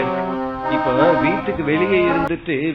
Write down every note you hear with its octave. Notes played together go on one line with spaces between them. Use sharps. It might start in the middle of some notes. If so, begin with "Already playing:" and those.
Already playing: C3 F#3
C4
D#4
C4
G#2
G#3
C#4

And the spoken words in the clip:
இருக்கு. இப்ப வீட்டுக்கு வெளியே இருந்துட்டு